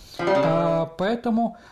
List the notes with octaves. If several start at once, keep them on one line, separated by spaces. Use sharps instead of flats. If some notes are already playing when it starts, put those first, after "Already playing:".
F3
G3
C#3
D3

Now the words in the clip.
поэтому